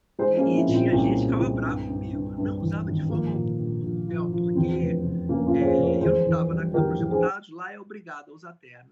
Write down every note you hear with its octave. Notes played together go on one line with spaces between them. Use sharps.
G#3 G#4 C5
A#3 C#4
F3
C4 E4
A#2
C4 E4
C2 A#3 C#4
A#2
C4
C2
G2
G2
G2
G2
E3
G#1
F3 A#3
A#2
A#1
A#1
F3
F3
E2 C4
F1
F1
F1 A#3 C#4
C#4 F4
F1
C#5
G#4 C5
F1
A#4 C#5
E2 G#4 C5
E3
G3
E2 G4 A#4
E3
G#4 C5